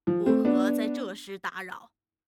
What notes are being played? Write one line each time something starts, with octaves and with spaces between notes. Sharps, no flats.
F3
A3 C4
B3 D4